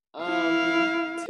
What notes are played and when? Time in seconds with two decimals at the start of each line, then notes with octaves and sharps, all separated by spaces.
0.22 E4 F5